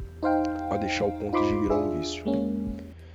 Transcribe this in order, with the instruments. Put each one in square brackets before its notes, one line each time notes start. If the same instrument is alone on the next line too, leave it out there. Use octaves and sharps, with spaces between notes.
[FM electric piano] D#4 C5 F5 G5
D#4 F4 C5 B5 C6 D6
D4 F4 G#4 E5
G#3 A#3 C#4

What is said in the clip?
a deixar o ponto de virar um vício.